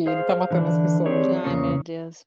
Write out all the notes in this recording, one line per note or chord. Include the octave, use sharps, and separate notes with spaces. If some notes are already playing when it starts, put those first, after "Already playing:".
G#4 C5 F5
D3 E3 D4
C4 G4 G#4 C#5 D5
E2 C#3 A#3 C#4